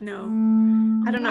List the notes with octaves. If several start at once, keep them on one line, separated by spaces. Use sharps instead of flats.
A3